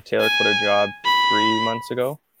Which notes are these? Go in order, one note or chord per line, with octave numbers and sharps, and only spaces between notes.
G#5
B5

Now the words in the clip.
Taylor quit her job three months ago